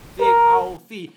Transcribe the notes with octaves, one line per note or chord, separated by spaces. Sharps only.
A#4